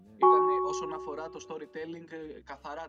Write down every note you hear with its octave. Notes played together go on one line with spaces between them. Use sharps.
F#4 G#5 C#6